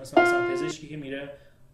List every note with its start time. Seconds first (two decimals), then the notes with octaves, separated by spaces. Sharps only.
0.17 F4 F5